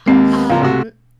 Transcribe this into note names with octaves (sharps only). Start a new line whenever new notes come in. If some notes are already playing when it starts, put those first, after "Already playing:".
D#2 G#3 A#3 C4
C#2 F3 F5 A#5
C2 C3 F#4